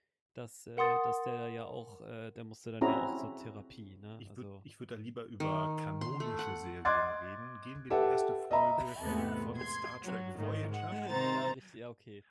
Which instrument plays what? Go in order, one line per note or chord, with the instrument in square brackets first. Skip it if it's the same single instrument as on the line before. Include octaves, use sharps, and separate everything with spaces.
[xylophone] A#4 F#5 C6 D#6 A6
[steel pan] C4 C#4 E4 F#4 G#4 A#5
[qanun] D#3
C6
A3
F#5
[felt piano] D#5 C6 D6 F#6 G#6 A6
G4 A4 B4 E5 F#5
D#5 E5 A#5 B5
[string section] E2 G#2 C3 G#3 A3 B3
C6 G#6
F#3
G#2 D#3
G#3 F#5
C3 D#3 C4 C5 A#5 A6